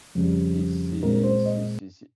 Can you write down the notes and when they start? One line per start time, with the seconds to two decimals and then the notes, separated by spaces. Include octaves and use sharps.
0.15 F2 C#3 G3
1.02 A#2 G#3 C4 A#4
1.14 A#4
1.23 C5
1.45 D#5